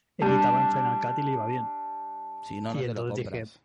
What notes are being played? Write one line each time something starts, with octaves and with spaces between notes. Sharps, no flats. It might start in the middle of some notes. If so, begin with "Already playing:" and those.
G3 D4 A5